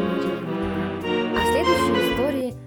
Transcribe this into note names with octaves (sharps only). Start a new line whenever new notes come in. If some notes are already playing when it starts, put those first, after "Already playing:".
Already playing: F3 G#3 C#4
E3 G3 B3
D#3 F#3 A#3 A#4 A#5
A#4 A#5
D3 F3 A#3 C#4 C5 C6
B4 B5